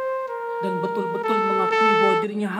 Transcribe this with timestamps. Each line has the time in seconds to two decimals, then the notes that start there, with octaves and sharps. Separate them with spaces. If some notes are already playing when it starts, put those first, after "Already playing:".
Already playing: C5
0.28 A#4
1.24 A4
1.71 A4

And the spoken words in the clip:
Dan betul-betul mengakui bahwa dirinya